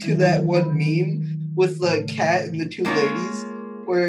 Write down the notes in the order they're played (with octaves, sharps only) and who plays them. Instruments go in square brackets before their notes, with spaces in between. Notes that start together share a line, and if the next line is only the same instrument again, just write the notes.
[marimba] D#3 E3 F#3 A3 E4
D#3 B5
A2 C#3 A3
[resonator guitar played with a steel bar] G#3 A#3 F4 C#5